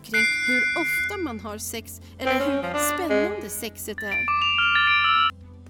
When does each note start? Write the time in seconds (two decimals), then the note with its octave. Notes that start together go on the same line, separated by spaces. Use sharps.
0.14 F#6 C7 D7
2.25 C4
2.40 C#4
2.62 F3
2.74 D4
3.10 G#3
3.98 A6
4.12 D7
4.28 D6
4.42 F7
4.58 F6
4.75 A6
4.87 D7
5.04 E6